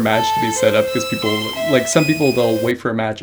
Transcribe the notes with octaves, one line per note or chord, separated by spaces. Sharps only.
A4
C5
E6
C6
E5
D#7
C5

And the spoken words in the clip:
match to be set up because people, like, some people, they'll wait for a match